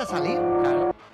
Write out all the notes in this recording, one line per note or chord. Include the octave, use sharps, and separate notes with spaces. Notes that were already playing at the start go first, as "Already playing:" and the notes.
Already playing: D5
G#2 F3 F#5
F5
D5 F#5
G#2 F#3
F#3